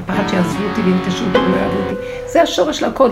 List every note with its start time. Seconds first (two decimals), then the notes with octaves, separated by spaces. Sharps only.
0.13 A2 D3 G3 A#5
0.53 C#3 F#3
1.35 F2 C4 B4 C5 G#5 C6